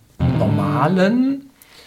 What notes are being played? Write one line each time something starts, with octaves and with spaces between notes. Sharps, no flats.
F2
C3
D#3
G2
D3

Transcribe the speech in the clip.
normalen